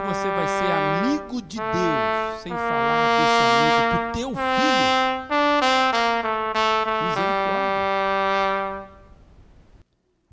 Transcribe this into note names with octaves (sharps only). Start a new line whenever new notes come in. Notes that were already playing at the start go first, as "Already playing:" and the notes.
Already playing: G3
A3
A#3
C4
D4
C4
A#3
A3
A3
A3
G3